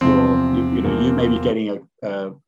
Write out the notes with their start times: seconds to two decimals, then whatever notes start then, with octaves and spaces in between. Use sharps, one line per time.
0.01 E2 C3 F3 C4
0.84 E2 C3 F3 A#3